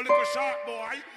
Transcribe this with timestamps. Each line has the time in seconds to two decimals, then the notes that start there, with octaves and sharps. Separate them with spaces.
0.09 D5 C6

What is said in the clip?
little short boy.